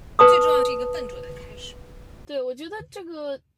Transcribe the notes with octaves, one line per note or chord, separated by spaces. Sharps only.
B4 A5 D#6